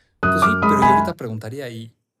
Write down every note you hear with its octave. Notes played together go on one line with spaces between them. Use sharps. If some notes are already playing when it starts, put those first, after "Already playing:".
F#2 D#6 F#6
D6 F6
G#3 B5 D#6
G#5 B5